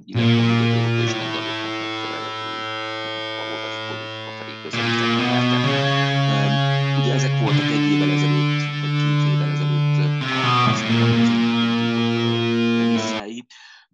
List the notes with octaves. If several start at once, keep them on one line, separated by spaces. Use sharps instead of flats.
A#2
A2
A#2
B2
C#3
D3
C3
B2
A2
A#2
A#2
A2